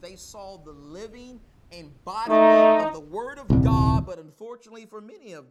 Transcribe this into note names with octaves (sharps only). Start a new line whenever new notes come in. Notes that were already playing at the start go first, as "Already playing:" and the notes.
A3 D#4
D#1 C2